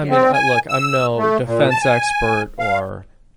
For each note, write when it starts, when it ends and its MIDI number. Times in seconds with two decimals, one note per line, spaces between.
0.10 0.32 60
0.33 0.59 80
0.69 1.06 88
1.17 1.37 57
1.45 1.68 46
1.70 1.81 81
1.82 2.42 80
2.59 2.79 77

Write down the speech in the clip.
I mean, uh, look, I'm no defense expert or